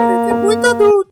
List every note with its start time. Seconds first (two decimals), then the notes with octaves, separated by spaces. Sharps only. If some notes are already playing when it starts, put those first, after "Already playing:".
Already playing: A#3 A#5
0.31 A#3